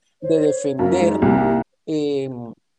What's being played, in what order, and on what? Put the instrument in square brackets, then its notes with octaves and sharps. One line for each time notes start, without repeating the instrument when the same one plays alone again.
[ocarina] C5 [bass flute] C#5
[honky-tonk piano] F#2 [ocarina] A#4 [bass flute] F5
[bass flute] G#3 [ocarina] D#4
[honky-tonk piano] C2 [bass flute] A#3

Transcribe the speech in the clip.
de defender, em,